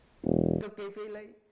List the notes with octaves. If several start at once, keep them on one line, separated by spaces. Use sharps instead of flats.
E1